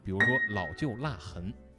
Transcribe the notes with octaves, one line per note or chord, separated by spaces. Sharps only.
A#6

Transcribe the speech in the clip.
比如说老旧蜡痕